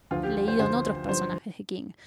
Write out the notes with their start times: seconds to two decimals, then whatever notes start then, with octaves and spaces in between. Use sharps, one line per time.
0.11 D2 D3 F3 F4
0.23 G4
0.48 C5
0.59 D2 D3 F3 C5
1.08 G1 G2 F3 C5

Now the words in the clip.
leído en otros personajes de King,